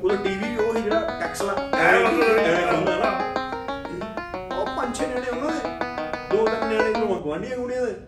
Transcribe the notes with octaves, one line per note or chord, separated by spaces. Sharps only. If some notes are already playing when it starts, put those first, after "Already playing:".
B3
G4
D4
B4
A#3
E4
B3
G#4
F#3
C#4
C4
F#4
B3
G4
G#3
F4
F#3
D#4
C4
G#4
C4
A#4
C#4
A#4
A3
F4
F#3
C4
C4
G#4
D#3
B3
E3
B3
E3
B3
D#3
B3
D#3
A3
C#4
B4
A#3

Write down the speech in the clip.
ਉਦੋਂ ਟੀਵੀ ਵੀ ਉਹ ਸੀ ਜਿਹੜਾ ਟੈਕਸ ਵਾਲਾ ਐ ਐ ਖੁੱਲਦਾ ਨਾ। ਹਾਂ। ਉਹ ਪੰਜ ਛੇ ਨਿਆਣੇ ਉਹਨਾਂ ਦੇ। ਦੋ ਤਿੰਨ ਨਿਆਣੇ ਇਧਰੋਂ ਗਵਾਂਢੀਆਂ ਗੁੰਡੀਆਂ ਦੇ